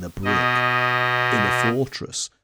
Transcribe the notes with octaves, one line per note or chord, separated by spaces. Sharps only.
B2 D#5